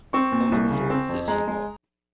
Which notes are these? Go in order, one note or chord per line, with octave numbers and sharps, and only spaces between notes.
C4 C#6
A#2
C2
C#3
C4
F2
G#3 A#5
G#3